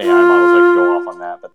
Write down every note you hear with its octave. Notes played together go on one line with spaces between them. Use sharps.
F4